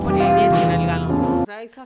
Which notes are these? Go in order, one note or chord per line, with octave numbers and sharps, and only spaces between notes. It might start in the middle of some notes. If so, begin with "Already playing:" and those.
Already playing: F1 F2 E3 G3
G4
F4
F1 E2 E3
F2 C#3 F3 A#3